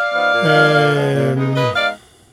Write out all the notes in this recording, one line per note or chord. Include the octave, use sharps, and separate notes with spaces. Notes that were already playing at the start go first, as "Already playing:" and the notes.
Already playing: D5 F5
F3 B3 D#4
A#2
F3 G#3 B3
A#2
F3 G#3 B3
A#2
G#3 B3 D#4
A#2 B4 D#5
G#3 B3 D#4 D5 F5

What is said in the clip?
Øh,